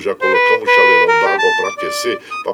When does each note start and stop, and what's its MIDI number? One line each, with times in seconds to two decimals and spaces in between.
0.21 0.32 72
0.34 0.55 71
0.67 1.04 71
1.08 1.25 70
1.25 1.36 67
1.38 1.62 81
1.64 1.74 86
1.78 2.17 74
2.31 2.41 87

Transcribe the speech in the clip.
já colocamos chaleirão d'água para aquecer, para